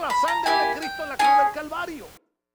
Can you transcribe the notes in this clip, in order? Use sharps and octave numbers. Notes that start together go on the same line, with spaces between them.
B5
A#5
A#3 E4 G4 G#5
G5
C#4 E4 G#4 G#5